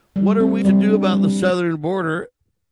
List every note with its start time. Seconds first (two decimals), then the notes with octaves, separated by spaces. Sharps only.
0.16 G3
0.40 C4
0.65 G3
0.89 D4
1.13 G3